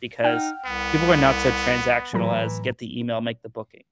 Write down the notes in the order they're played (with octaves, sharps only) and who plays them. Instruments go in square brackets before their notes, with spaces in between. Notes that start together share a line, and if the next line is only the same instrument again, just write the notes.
[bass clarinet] D#4 [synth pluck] F#5 G5 F6
[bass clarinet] C2 [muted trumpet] B3
[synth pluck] A2 F#3 A#5 [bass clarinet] E3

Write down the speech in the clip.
Because people are not so transactional as get the email, make the booking.